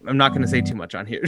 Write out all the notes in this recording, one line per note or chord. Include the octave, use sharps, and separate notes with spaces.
G2 E3 G3 B3 C#6